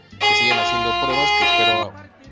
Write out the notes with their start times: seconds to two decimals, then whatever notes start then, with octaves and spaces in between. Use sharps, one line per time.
0.21 G#4
0.51 F4
1.11 G#4
1.41 F4